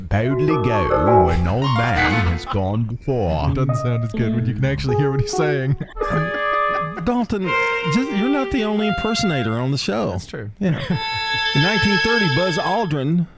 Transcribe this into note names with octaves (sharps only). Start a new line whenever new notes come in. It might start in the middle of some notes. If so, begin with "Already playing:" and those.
E5
F#4
D#4 A#4 D6
A5 C#6
D#4 A4 A#4 C5 D5 E6
F#4 B4 D5 E5 G5 G#5
A#5 C6 C#6
F5
E2 D#3 F#5 B6 C7
A3 B3 F4 C7 C#7
C#3
D#5
A3
G#2
C#2
G#4
F#4
G#4 D5
A#4 C5
G4
F5
A4 G#6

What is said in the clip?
boldly go where no man has gone before. doesn't sound as good when you can actually hear what he's saying. Dalton, just, you're not the only impersonator on the show. That's true. Yeah. In 1930, Buzz Aldrin,